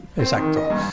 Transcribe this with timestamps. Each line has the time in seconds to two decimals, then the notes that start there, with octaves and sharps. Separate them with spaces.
0.19 C4
0.36 D#3
0.57 D#5
0.70 G2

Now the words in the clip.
Exacto,